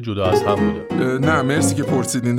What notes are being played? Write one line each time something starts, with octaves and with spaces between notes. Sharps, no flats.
A#2 A#3 E4 F#4
G#4
A#4
G#4
C#3 E3 G#3 D#4 A#4
D#3 F#3 B3 E4
F#2 E3 B3 D#4 B4
G#2 F#3 A#3 C#4
B4
D#3 F#3 B3 C#5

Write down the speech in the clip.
جدا از هم بوده؟ نه مرسی که پرسیدین.